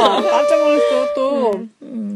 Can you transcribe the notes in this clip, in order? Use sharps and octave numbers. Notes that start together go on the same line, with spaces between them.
D5